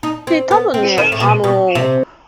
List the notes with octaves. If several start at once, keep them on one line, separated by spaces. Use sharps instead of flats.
D#4
C4
B3
C4
D#3
A2
B2
B2
C3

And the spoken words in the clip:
う。で、多分ねあの、